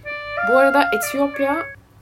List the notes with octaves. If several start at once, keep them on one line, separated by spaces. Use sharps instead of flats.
D5
F5
F5
D5
C#5